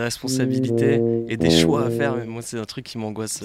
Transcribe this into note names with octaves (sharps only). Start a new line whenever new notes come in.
C3
A#2
E2
A#2